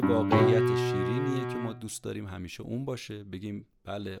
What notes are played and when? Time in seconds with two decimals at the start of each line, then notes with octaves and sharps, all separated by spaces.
0.02 G2
0.32 A2
0.38 B2